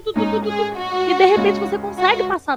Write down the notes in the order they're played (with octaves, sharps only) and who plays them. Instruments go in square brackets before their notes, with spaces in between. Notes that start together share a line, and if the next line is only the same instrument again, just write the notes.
[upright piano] G#2 G#3 C#4 [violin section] D#4
[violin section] G#4
F#4
[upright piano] C#2 C#3 G#3 C#4
[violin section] F#4